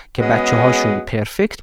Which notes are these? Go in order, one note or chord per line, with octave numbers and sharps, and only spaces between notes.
G#3 B3 C#4 F#4 G#4 D#5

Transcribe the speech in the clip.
که بچه هاشون پرفکت